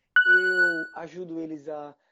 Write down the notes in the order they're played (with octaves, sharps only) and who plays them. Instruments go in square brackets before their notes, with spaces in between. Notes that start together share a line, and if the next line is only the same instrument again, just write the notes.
[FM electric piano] F#6